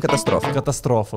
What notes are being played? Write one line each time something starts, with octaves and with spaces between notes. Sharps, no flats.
A3 E4
F#3 A3
C#3 A3